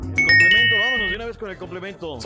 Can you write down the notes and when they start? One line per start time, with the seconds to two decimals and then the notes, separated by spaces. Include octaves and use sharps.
0.18 C#7
0.29 A#6
0.40 E7
0.51 F#7